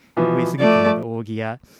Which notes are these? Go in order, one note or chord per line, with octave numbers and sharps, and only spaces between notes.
B2 E3 F3
F3 A3 D5 D6